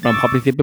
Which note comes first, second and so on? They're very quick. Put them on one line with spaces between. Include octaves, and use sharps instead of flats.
A6 E6 C#6 D6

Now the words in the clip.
lo mejor al principio